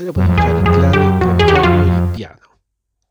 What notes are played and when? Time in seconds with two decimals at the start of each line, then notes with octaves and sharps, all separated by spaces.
0.16 F#2
0.26 F2
0.37 E2 G#4
0.60 F#2
0.65 F2 G#4
0.93 F#2 G4
1.21 F2 F#4
1.39 G#4
1.43 E2
1.48 G4
1.55 F#4
1.63 F2 F4
1.85 F2